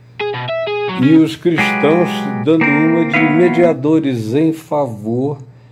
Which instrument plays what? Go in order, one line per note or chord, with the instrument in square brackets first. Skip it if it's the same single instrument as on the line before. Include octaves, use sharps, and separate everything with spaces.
[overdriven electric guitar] G#4
B2
E5
G#4
F#3
C#4
[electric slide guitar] F#3 G#3 G4 B4
A#3 C4 A#4
F#3 A#3 B3 E4 B4 F5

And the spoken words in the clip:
E os cristãos dando uma de mediadores em favor